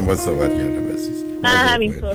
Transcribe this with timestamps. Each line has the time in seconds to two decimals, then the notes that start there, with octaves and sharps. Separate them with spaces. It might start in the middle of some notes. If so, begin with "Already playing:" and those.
0.18 F4
0.42 D#4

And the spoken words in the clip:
با صحبت کردم عزیز. نه همینطور.